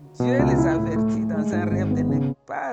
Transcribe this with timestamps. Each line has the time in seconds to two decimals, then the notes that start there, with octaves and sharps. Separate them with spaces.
0.20 B2
0.39 C#2
0.58 E4
0.77 A2
0.96 A3
1.15 A3
1.33 G#3
1.52 G#2
1.71 G#1
1.91 B3
2.09 C#3